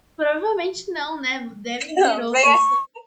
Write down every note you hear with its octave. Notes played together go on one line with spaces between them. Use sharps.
C#6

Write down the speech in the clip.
Provavelmente não, né? Deve vir não, outras.